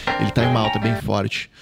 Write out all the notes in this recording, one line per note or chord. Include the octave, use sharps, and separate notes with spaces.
C4 D4 A#4
F#2 F#3 G#3 G5
A#2 F3
C#4 G5 A#5
G3 A3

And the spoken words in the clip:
ele está em uma alta bem forte.